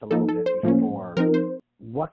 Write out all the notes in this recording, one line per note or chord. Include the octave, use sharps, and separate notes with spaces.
F3 A#3 D#4 A4
A4
C5
A2 F3 A#3 C#4
F3 C4 D#4 A#4
C5